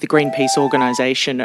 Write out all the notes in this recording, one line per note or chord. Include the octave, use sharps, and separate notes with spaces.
G5
E5
G5
A5
B5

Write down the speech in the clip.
the Greenpeace organisation